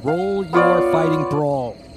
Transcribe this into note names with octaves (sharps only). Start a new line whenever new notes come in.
F5
B3 F4 C#5 D5